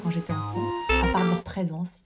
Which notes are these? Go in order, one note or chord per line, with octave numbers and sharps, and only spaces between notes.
G#4
G#2 D#6
F4 A#5
B1 C4 A4
A#4
A#3 G4 A4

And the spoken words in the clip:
quand j'étais enfant, à part de leur présence.